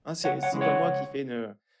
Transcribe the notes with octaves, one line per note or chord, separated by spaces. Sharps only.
C#2 C#5 F#5
C#5 F#5
C#3 E3 G#3
C#5 F#5
C#2